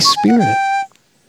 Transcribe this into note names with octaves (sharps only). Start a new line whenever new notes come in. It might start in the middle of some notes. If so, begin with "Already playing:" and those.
C#6
G#5
F#5
G5